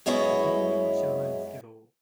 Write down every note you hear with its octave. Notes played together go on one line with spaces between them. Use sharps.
F#2 G#3 B3 E4 C#5 D#5